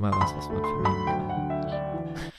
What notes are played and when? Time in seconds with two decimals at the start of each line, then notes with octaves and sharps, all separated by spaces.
0.12 C6
0.21 D2 B5
0.50 A3
0.64 C6
0.78 F#3
0.85 B5
1.07 D2 G5
1.29 F#5
1.37 D3
1.50 E5
1.65 D3
1.72 D5
1.93 E3